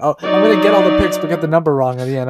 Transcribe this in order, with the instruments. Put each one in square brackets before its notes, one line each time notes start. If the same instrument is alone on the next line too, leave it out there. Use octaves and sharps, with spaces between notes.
[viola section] F#3 D#4 D5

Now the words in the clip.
Oh, I'm gonna get all the picks but get the number wrong at the end,